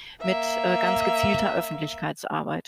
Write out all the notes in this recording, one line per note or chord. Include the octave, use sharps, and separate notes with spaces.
A#3 E5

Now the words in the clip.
mit äh, ganz gezielter Öffentlichkeitsarbeit.